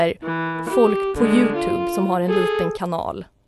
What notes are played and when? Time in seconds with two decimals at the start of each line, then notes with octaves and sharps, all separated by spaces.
0.24 E3
0.69 G4
1.16 D3 G#3
1.55 F4
2.27 G#4 A4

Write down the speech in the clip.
här, folk på Youtube som har en liten kanal.